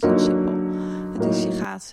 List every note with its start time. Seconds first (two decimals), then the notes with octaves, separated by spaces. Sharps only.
0.03 D3 F#3 A#3 D#4
1.17 A2 F#3 A#3 D#4